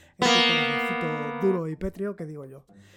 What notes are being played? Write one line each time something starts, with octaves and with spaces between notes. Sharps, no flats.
A#3 B3